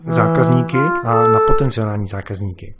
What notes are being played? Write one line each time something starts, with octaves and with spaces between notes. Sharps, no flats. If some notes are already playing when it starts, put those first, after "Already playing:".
E3
F4
A4